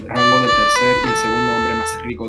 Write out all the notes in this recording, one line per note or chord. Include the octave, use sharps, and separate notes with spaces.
D5
D5
B4
A4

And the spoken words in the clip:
rango del tercer y el segundo hombre más rico